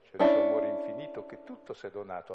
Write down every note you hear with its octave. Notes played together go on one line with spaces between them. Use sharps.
C#4 D4 E4